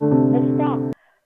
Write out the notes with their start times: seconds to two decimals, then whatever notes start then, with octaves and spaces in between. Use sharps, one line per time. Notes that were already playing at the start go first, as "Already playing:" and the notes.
Already playing: D3 A3
0.11 C3